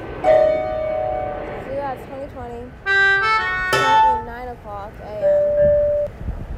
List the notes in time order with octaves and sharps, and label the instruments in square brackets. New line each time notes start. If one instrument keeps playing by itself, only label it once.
[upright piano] D5 D#5 F#5
[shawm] G4
A4
F#4
[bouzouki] A4
[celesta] D5
D5